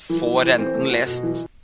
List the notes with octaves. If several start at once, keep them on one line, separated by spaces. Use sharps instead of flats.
E3
E3
E3
C4
A3
F#4
B2
E3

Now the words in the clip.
får enten lest